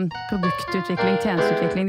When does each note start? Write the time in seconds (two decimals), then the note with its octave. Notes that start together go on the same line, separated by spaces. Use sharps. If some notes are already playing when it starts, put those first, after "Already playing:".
0.11 F#5 A#5
0.43 C#5 D5
0.68 F4
0.97 D4 A#4 F5 G5
1.37 D3 G#3 B3 E4 G4